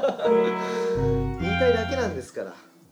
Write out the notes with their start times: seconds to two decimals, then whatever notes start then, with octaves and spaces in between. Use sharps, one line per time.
0.23 F#3 A3 E4 A#4 D#5
0.95 G1 C3 F#4 A#4
1.40 F2 F5 G5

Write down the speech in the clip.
言いたいだけなんですから、